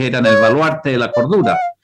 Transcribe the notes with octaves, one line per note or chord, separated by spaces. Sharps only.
C#5
D5
F5
F#5
F5